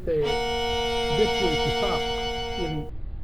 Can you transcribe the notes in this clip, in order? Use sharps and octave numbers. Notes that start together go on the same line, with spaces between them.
A#3 F#5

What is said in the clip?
se desio itifak ili